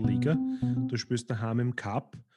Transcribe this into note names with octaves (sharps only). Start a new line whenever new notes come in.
B2 B3
C4
B2 B3
C4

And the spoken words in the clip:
Liga, du spielst daheim im Cup,